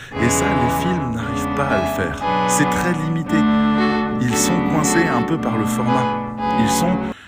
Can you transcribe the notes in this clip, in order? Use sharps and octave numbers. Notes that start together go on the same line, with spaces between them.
E2 C#3 E3 G#3 G#4
E2 C#3 G#3 B3 D4
E5 G#5
B2 F#3 B3 D4 G#4 B4
D2 D3 A3 D4
F#4 A4
D2 C#3 F#3 B3 D4 F#4 A4
F#4 A4
B2 A3 D4
G#4 B4
D2 C#3 F#3 G#4 B4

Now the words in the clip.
Et ça les films n'arrivent pas à le faire. C'est très limité. Ils sont coincés un peu par le format. Ils sont